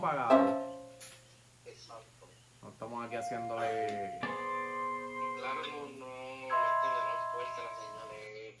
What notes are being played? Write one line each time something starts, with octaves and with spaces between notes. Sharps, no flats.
F3 C#4 E5
F5
B3 G#4 C5 D5 C6
D#5 E5 B5 C6 E6 G#6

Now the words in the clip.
pagado. exacto. No estamos aquí haciéndole. Y claro, no, no, me entiende, no es fuerte la señal, es